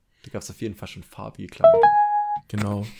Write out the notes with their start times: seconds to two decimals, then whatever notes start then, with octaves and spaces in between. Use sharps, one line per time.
1.64 E5
1.74 A#4
1.83 G#5